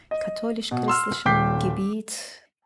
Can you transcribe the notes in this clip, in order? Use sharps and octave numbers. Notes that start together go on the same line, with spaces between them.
D#5
B2
C6 E6 F6
D#1 G5 D6 G6 B6 C7